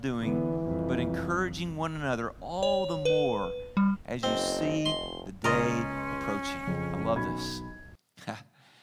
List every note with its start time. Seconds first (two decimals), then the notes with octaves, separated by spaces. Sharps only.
0.20 D3 E3 B3
0.61 C2 F2
2.63 C#5
3.05 B4
3.77 G3
4.23 F#1 C4 D#5
4.86 F1 C6
5.44 C#2 C#4 A#4 D#5 C6 A6
6.67 F2 C#3
7.16 B1 B5 G#6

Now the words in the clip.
doing, but encouraging one another all the more as you see the day approaching. I love this.